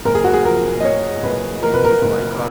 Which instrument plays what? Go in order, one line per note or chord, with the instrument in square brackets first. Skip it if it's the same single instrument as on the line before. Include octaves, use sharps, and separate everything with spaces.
[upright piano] F#1 A#4
G#4
F#4
G#4
F3 A#4
D#5
F#1 C#5
F#1 B4
F3 A#4
B4
A#4
F#1